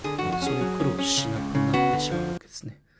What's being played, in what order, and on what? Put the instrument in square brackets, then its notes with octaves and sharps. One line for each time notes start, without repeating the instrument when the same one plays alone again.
[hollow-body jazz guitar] D3 [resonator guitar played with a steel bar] G#4
[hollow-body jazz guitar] F2 [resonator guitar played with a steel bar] F#4
[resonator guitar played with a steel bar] F#4
[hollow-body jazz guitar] C#4 [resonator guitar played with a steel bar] G#4
[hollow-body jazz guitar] F#3
C#4
C#4
C#3
C#2
C#3
[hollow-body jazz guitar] B3 [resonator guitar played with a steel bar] F#4
[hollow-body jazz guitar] D3
F3